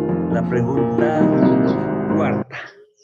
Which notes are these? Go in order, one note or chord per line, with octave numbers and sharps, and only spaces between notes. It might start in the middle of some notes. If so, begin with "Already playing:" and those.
Already playing: F1 D#3 F3 F4
F2
A#1
A#2
A#2
A#2 F3 F4
D#3 D#4
C2
C3 C4
C2
A#2 A#3
G#1
G#2
G#1